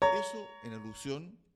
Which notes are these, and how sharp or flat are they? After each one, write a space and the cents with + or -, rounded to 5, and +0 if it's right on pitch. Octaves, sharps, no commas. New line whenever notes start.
C#5 +25 A#5 -10